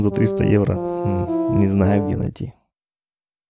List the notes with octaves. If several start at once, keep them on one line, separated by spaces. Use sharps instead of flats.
G3
F3
E4
D3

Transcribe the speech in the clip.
за 300 евро. Не знаю, где найти.